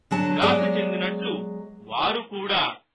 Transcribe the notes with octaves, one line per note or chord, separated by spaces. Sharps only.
D3 F#3 A5
F#3 G#3 B3 G#4 D5